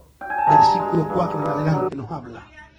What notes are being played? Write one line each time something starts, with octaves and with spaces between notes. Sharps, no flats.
G5
G#5
A5
G2 A#5
G#3
G2
G2
F#3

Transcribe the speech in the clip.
versículo 4 en adelante nos habla